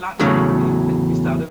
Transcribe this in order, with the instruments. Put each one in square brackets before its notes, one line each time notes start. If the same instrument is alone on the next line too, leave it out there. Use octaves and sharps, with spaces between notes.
[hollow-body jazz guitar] E2 A2 C#3 F#3